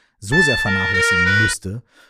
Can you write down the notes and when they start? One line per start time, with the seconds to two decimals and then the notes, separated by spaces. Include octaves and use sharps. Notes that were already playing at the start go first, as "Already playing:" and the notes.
0.32 A5
0.67 A#4
0.93 A#4
1.26 B4